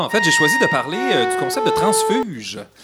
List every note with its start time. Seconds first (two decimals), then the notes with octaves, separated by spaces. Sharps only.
0.13 A#5
0.92 F#4
1.57 A4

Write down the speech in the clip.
En fait, j'ai choisi de parler euh, du concept de transfuge.